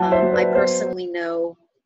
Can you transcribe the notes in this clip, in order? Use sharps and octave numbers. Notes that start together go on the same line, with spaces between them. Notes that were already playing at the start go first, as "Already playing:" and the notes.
Already playing: F#3 E4 F#5 A5
C5 E5
F#3
B4 D5
B3 C5